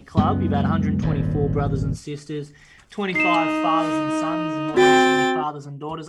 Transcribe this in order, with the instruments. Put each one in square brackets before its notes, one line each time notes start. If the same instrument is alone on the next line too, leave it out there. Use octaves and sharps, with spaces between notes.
[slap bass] C#2 F#2 G#3 B3
D#1 G#1 F#2
[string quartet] D#4 [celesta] C7 E7
[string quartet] C4 G5 A6 [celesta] F#4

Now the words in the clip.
club. You've had 124 brothers and sisters, 25 fathers and sons, and more recently, fathers and daughters.